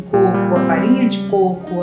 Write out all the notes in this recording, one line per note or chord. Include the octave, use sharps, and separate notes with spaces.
A#2
G3
C4
G3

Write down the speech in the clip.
coco, a farinha de coco,